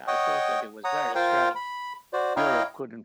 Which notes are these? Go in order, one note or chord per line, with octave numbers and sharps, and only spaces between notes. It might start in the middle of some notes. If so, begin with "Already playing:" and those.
C#5 D#5 F#5 G5 C#6 D#6
C#5 F#5 A#5 D#6
F4 A#4 C5 F5 G5
B5
F#4 C5 D5
E4 C#5 D#5 F5 G5 A#5